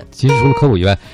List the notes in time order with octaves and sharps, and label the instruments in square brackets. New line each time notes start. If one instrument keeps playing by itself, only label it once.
[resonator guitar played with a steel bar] A#4